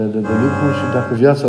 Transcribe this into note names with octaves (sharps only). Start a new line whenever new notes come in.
G2 F#3 C#4 D4 G#4 C5